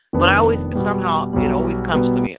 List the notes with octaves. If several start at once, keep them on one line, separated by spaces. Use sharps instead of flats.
F1 F2 D#3 B3 D4
B2 G3 B3
B1 B2 G3
B2 G3 B3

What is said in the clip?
But I always somehow it always comes to me.